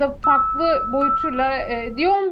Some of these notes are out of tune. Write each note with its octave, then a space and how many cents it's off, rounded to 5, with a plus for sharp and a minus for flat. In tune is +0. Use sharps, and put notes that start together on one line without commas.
E6 -15
E6 +10